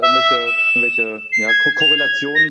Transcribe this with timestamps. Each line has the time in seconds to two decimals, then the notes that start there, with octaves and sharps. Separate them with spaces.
0.02 E5
0.46 E7
1.32 C7
1.48 G#6
1.80 F7
1.97 G#6
2.35 A#6